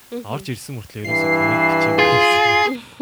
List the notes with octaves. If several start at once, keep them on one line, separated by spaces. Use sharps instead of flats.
G2 E3 C7
F4 G#4